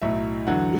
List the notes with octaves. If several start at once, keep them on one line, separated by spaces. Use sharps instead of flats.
B1 A2 F#3 E5
E2 D3 F#3 F#5